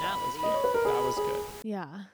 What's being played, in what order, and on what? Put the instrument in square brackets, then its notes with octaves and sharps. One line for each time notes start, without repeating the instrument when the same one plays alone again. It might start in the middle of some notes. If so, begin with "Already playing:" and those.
Already playing: [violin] B5
[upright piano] D#5 [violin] B5
[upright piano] C#5
B4
A#4
[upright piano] G#4 [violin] B5
[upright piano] G#4